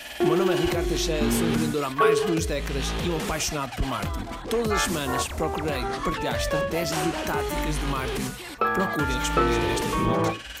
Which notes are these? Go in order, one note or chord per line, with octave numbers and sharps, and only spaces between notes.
F4 F#4
A#2
G#4 A4 C#6
A4 D5 F5 G#5 F#6
B2
D#3 G3 F4 F#4
G4
F#4
G4
C#6
A4
D5
C#5
E5
F#4
D#4
G#4
D4
A2 A#4 D6 G#6
D4 F6
F4 A#4
A2 E3 G3 D#4 C#6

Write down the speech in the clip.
O meu nome é Ricardo Teixeira, sou empreendedor há mais de duas décadas e um apaixonado por marketing. Todas as semanas procurei partilhar estratégias e táticas de marketing que procurem responder a esta pergunta.